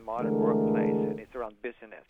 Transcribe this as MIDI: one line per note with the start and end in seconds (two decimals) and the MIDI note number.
0.19 1.15 50
0.19 1.15 52
0.19 1.15 56
0.19 1.15 57
0.19 1.15 68
0.19 1.15 70